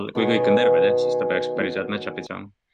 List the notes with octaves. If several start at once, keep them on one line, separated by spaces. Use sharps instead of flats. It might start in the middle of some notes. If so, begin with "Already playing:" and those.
B2 D#3 G#4 C#5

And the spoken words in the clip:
kui kõik on terved jah, siis ta peaks päris head match-up'id saama.